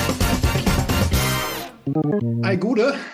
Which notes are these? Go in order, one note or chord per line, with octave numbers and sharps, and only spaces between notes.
C#3
D#3
D3
G#3
A#2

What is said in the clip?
Hi Gude,